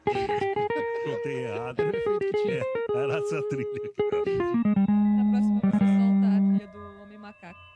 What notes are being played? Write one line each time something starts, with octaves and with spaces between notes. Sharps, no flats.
G#4
G4
G#4
G4
G#4
A#4
G#4
A#4
G#4
G4
G#4
A#4
C5
A#4
G#4
G#4
G#4
G4
F4
A#3
G#3
G3
G#3
G3
G#3
G3